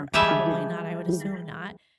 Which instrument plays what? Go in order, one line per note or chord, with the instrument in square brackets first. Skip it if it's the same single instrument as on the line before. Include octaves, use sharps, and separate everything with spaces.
[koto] E3 G3 G#3 E5 A5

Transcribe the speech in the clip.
No. Probably not. I would assume not.